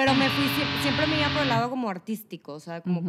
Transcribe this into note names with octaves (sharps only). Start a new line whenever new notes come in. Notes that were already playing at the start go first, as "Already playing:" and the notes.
C#3 D4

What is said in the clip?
Pero me fui, siem- siempre me iba por el lado como artístico, o sea, como